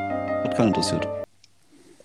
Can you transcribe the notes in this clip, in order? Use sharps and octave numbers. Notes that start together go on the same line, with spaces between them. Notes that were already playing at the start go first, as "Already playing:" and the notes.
Already playing: G2 F5
C4 D#5
C4 D#5
C4 F5
G2
A5
G2 D#5
A3 D5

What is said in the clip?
hat keinen interessiert.